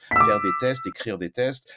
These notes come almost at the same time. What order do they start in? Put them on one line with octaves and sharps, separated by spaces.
B6 E6 D6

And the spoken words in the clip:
faire des tests, écrire des tests.